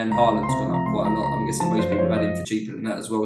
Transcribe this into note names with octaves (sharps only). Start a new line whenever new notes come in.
C#2 A#5
C#2
C6
C3 A#5
F3
A#5
C#2 C6
C#2 A#5
C#3 A#5
F#3
F3 A5
F#2 C5
C5
F3 C#5
F#2 D#5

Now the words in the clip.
And Haaland's gone up quite a lot. I'm guessing most people have had him for cheaper than that as well.